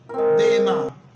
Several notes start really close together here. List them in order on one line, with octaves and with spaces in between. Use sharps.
A#4 C4 G#3